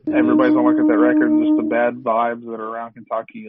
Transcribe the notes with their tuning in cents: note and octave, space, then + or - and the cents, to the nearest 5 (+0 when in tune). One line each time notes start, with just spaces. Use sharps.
D#4 -25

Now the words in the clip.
everybody's gonna look at that record and just the bad vibes that are around Kentucky.